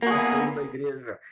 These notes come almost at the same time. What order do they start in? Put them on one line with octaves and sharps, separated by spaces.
A#3 F#4 G#4 B3